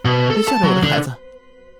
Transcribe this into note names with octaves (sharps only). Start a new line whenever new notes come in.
B2
A4
A5
F#3
D3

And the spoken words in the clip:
别吓着我的孩子。